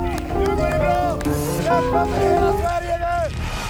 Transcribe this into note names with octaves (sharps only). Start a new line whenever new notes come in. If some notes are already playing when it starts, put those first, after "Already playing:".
Already playing: F2 F4
D#3
F4
F2 G4
G#4
G1 D#5
D#5
F3 D5
D3
D3
F3
F2 B4
F2 G#4
F2 G4
F4
G3 G4
G#4